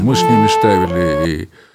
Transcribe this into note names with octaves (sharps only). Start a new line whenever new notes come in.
A4
C#5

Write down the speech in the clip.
Мы с ними ставили и